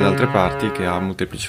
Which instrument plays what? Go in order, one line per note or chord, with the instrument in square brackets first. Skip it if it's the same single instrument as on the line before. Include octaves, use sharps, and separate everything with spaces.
[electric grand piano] C#3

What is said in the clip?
da altre parti e che ha molteplici